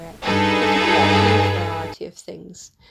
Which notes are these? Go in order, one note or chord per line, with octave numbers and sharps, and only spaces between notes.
G2 D#4 G#4 A4 B4